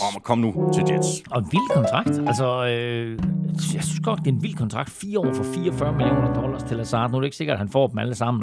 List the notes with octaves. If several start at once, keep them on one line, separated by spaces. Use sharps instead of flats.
D#3 F3 F#3
B5
C#5
E5
D3
G#5
D#3 F#3
C3
C#2 B2
B3 C#4 D4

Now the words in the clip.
Om at komme nu til Jets. Og en vild kontrakt. Altså, øh, jeg synes godt, det er en vild kontrakt. Fire år for 44 millioner dollars til Lazard. Nu er det ikke sikkert, at han får dem alle sammen.